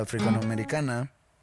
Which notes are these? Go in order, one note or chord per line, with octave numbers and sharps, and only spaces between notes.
A2 C#3 G#3
C#4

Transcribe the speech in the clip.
africanoamericana,